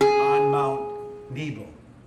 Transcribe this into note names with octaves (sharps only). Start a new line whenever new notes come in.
G#4